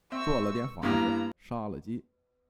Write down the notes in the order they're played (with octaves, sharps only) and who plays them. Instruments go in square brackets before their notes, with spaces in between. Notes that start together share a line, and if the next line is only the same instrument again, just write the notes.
[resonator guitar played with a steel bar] C4 E5 [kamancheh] C#6 E6
[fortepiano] G2 [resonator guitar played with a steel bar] A#3 B3 [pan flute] E4 [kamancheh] A#5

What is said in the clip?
做了点法事，杀了鸡，